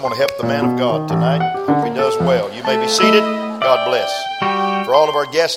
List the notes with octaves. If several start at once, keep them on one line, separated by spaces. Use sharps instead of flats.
C6
C#5
A#2
B2
D#3
A1
F#5
G4
D3
A#3
A4
F2
A3 A5
A3 E4 D#5 E6
D5 E5 G5
G3 F#4 G4 C#6
C6